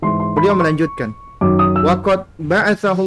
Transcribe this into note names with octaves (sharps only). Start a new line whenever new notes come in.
G#2 E3 C6
C6
B5
C6
C#6
F#2 D#3 F#3 D6
D#6
E6